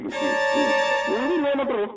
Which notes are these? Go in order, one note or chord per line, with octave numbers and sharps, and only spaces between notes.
C#5 D5 A5 A#5 A6